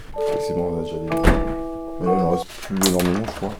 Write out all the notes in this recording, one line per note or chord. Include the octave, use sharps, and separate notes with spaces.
A4 D5 A5
E4 B4 E5 G#5 D6
B4 F#5 C#6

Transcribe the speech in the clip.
effectivement, on a déjà des. Mais là, il en reste plus énormément, je crois.